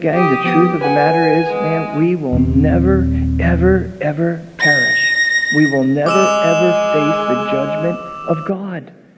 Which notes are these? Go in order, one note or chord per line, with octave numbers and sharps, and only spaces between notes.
G4 D#6
F3 B3 G4 D#6
B4 F#5 G#5
G#3
D#1 C4
A#6
G#3 D6 E6 E7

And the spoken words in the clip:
gang? The truth of the matter is, man, we will never, ever, ever perish. We will never, ever face the judgment of God.